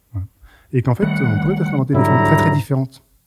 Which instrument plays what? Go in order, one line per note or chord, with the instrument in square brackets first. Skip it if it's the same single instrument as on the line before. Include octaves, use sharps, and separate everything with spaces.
[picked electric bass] D#3 G3 A3 [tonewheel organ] F#5
[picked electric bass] G#2 [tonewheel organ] D3 F#3 [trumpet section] G3 E4 A#5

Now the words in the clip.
Et qu'en fait, on pourrait peut-être inventer des formes très très différentes